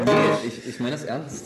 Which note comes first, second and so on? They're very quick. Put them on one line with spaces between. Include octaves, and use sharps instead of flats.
G#3 D#3 A2